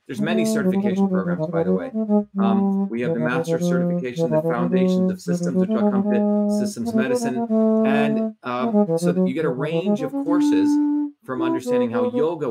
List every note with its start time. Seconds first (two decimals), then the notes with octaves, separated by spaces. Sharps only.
0.16 G#3
0.27 A3
0.62 F#3
0.73 G3
0.82 G#3
0.89 F#3
0.95 G3
1.09 F#3
1.23 F3
1.37 D#3
1.47 F3
1.52 E3
1.65 F#3
1.79 C4
1.93 A3
2.07 G#3
2.34 G3
3.03 E3
3.17 D#3
3.31 E3
3.45 E3
3.59 F3
4.15 E3
4.29 D#3
4.42 E3
4.56 F3
4.70 F#3
5.26 F3
5.39 F3
5.53 F#3
5.67 A3
5.79 G#3
5.91 G3
6.03 G#3
6.83 A#3
6.92 A3
7.07 B3
7.20 A#3
7.34 A#3
7.48 A3
8.59 A#3
8.72 G#3
8.87 E3
9.01 F3
9.15 F#3
9.41 E3
9.56 D#3
9.69 E3
9.84 G#3
9.97 C4
10.12 C#4
10.26 D4
11.37 E4
11.64 B3
11.91 B3
12.12 B3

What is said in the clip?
There's many certification programs, by the way. Um, we have the master certification, the foundations of systems, which I'll come to systems medicine. And um, so you get a range of courses from understanding how yoga